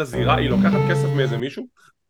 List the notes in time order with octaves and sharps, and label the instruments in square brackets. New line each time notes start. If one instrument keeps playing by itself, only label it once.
[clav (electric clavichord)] B1
[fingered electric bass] F#3 G3
[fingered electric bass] C#3 [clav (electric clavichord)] A4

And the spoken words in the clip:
הזירה היא לוקחת כסף מאיזה מישהו?